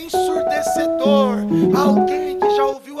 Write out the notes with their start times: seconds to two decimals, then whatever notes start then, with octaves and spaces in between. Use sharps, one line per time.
0.13 F#4 F#5
0.36 E5
0.47 F#5
0.56 E5
0.66 F#5
0.76 E4 E5
1.04 G#3 G#4
1.51 E3 E4
1.62 F#3 F#4
1.73 F#3 F#4
1.85 G#3 G#4
1.96 F#4 F#5
2.42 G#4 G#5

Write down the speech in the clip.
ensurdecedor alguém que já ouviu